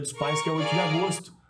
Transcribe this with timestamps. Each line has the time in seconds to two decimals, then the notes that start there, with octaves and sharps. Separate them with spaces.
0.17 A#4 C#6
0.58 G#4 D5 F5 A#5 D6